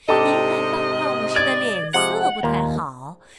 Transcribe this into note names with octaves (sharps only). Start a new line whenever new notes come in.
G#2 C3 D4 D#4 G4 A4 D#5 D6
D5 G#6
C3 F3 G#3 F#5
D#2 A#2 A#3